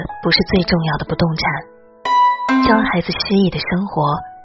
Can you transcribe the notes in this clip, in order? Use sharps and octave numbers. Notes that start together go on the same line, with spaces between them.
B5
C4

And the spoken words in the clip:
不是最重要的不动产，教孩子诗意的生活，